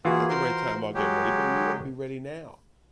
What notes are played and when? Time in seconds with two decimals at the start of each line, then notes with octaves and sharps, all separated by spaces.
0.05 E3 A#3 F4 F#4 G#4
0.29 A#4 C5 C6
0.94 F#3 G#3 G4